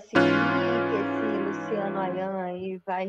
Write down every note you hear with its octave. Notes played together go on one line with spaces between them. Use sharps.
G#2 E3 C#4 F4 F6 F#6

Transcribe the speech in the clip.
seguir, que esse Luciano Ayan aí vai